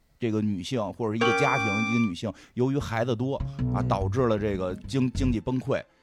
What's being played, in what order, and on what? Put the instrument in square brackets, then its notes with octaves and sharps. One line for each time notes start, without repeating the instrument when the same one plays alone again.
[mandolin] C#4 G5 [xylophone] A#4 F#7 [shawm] D6
[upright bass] A2
C#3
B1
G2
D2
D2
G#3
G#3
G2
F#1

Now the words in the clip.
这个女性或者一个家庭一个女性，由于孩子多啊，导致了这个经经济崩溃，